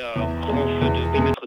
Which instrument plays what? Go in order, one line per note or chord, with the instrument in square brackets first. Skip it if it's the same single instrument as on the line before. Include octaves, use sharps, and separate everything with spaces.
[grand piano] E2
B2 G#3
E2
B2 G#3